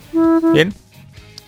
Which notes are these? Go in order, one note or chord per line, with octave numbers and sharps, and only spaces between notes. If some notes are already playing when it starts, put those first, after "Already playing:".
E4
E4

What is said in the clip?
Bien.